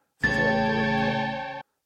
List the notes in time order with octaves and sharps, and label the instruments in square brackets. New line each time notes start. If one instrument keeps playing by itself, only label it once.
[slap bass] A1 A3 [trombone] C#3 [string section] C#5 G5 A5 [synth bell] A6